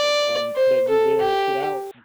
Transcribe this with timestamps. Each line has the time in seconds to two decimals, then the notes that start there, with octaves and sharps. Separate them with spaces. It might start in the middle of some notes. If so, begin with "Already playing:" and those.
Already playing: D5
0.56 C5
0.88 A4
1.20 G4